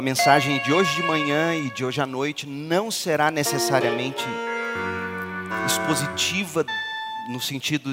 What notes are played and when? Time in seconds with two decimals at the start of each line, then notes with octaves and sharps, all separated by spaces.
0.19 C#5 F5
3.45 A#3 F4 A#4 F5
3.81 C#4 G#4 A4 D5
4.18 A#3
4.47 G#4 B4 C#5
4.75 F#2 D4 F#4
5.50 A2
6.68 A5